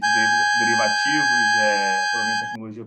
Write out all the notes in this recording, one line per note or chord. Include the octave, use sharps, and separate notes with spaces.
G#5 G6